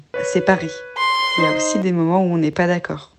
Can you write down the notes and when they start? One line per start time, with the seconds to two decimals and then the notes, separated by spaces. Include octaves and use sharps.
0.14 B4 C#5
0.98 C6
1.38 D#4 C5 D#5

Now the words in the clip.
séparées. Il y a aussi des moments où on n'est pas d'accord.